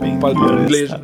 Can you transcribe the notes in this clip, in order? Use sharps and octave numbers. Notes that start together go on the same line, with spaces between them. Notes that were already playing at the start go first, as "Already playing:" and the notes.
Already playing: F#2 A3 C4
C6
A2 G3 B3 D6